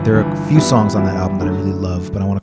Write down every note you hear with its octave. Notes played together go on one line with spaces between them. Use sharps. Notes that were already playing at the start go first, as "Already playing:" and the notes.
Already playing: G1 G2 E3
G1 G2 E3
G2 E3 G3 B3 E4
G2 E3 G3 B3 E4
D3 F#3 A3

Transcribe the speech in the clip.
There are a few songs on that album that I really love, but I want